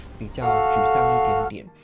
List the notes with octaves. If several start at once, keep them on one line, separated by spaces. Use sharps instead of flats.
F#4 A4 F5